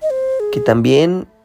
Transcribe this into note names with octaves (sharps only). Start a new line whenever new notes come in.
D#5
C5
G#4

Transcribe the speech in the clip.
que también